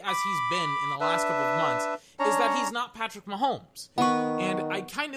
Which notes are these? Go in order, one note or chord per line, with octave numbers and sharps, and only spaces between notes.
B5 D6
D4 B4 E5
C#4 D4 C#5 A#5
D#3 B3 A#4 B4 F#5 C#6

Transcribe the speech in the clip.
as he's been in the last couple of months, is that he's not Patrick Mahomes. And I kind